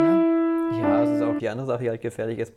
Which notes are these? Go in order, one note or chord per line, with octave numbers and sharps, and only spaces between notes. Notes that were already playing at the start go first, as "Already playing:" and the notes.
Already playing: E4
D4